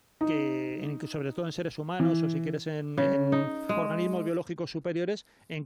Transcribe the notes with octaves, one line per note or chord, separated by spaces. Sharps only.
D#4
E3
C#3
D#4
G#3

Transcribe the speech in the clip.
que, sobre todo en seres humanos o si quieres en, en organismos biológicos superiores, en